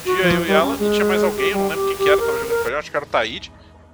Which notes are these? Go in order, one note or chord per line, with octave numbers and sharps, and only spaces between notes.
F#4
F3
G3
C#4
G#3
G4
G3
G4
G4
A#4
A#4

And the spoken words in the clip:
dia, eu e ela, e tinha mais alguém, eu não lembro quem que era, tava jogando com a gente, acho que era o Taíde.